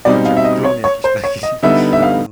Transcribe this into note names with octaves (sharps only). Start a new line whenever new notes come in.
B2 G3 C4 D#4 D5
F5
E5
D#5
C#5
C#5
C5
C#5
D#5
D3 G3 B3 D#4 E5
E5
F5